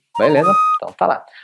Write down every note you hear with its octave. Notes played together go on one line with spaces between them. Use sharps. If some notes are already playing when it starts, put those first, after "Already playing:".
A#5
C6
A#5
A5
D#6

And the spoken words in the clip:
Beleza? Então tá lá.